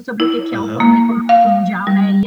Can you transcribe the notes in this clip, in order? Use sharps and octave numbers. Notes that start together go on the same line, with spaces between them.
E4
A#3
F5
G3